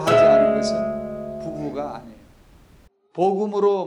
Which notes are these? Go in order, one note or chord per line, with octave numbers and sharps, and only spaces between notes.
D2 G#3 E5